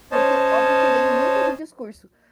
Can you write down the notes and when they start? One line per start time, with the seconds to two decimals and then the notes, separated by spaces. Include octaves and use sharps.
0.12 C#4 C5 C#5 D#5 A5